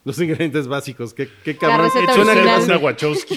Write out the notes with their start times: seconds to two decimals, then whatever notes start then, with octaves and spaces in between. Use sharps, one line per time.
1.60 C5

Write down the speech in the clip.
Los ingredientes básicos. Qué, qué cabrón. receta suena, que va a original. ser, Una Wachowski.